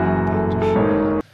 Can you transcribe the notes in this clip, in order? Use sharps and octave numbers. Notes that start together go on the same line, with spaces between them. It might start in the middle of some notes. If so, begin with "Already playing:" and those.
Already playing: F#1 F#2 E3 F#4
A4
A4
G#1 G#2 D#3 C#5